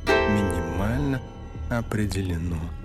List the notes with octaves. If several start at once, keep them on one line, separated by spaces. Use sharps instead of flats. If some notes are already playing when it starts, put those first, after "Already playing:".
A#3 E4 G4 A4 C5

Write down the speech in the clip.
минимально определено